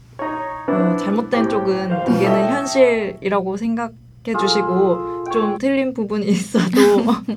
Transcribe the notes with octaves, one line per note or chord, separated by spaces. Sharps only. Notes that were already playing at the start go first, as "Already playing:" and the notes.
D#4 C#5
E3 B3 C4 D4 E4
A2 C4 G4 C#5 G5 D6
C5 F5
F2 B2 C#4
A4 C#5 D#5 E5 G5
F4 G#4 A4
C#5 G5